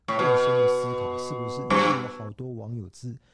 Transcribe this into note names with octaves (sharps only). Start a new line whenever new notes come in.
A2
B2
G2